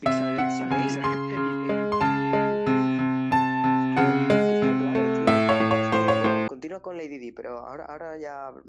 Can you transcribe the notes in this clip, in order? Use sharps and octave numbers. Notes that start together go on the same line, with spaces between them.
C3 E5
C3 F#5
C#3 G#5
C#3 C6
C#3
G#3
C6
C#3 A5
G#3
C3
C3
C3 A5
C3
C#3 F#5
G#3
C3
A3
A2 E5
C#5
A2
C#5
A2 C5
C#5
A2 C5